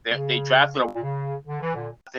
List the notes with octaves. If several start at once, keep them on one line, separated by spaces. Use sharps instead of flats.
C#3
A#2
C#3
D3
E3
A#2 D3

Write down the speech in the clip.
They, they drafted a-